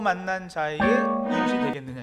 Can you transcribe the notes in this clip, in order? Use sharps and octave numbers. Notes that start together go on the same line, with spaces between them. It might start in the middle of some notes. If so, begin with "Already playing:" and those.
G#3 A#3 C#5 D5 G5
B3 D#4